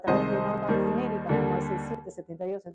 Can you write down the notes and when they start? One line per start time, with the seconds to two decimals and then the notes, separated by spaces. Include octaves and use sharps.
0.07 C2 C3 D#3 G#3 C5 D#5
0.68 D#2 D#3 G3 A#3
1.29 D#2 D3 G3 A#3